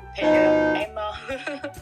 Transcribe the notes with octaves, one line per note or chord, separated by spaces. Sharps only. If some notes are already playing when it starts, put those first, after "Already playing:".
B2 F3 D#4